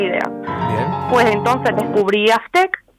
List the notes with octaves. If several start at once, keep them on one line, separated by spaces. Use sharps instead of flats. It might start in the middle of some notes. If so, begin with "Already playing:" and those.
Already playing: D3 G3 A#3
F#2 C#3 F3 B5
A#5
A5
G#5
F#2 C#3 F3 G#5
D3 F#3 A#3 D4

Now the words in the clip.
idea. Bien. Pues entonces descubrí AFTEC,